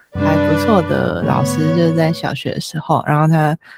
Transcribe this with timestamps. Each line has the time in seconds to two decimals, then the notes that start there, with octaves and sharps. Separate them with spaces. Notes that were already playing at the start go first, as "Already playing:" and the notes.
0.15 F#2 C3 G3 D4 B4 D5
1.21 G#2 D3 A3 B3 C#5